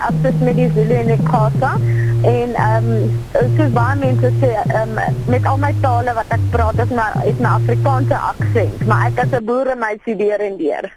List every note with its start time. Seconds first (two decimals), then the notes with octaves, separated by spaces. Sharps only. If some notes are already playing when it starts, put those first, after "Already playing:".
0.09 D#3
0.30 D#3
0.50 D#3
0.60 E3
0.69 D#3
0.92 B2
1.06 C#3
1.19 D#3
1.34 C#3
1.55 B2
1.75 A#2
2.58 A#2
3.41 A#2
3.74 A#2
3.83 G#2
4.04 A#2
4.66 B2
5.08 B2
5.28 G#2
6.32 G2
6.54 E2
6.74 G#2
7.15 B2
7.29 B2
7.43 A#2
8.40 G#2
8.81 A#2
9.23 B2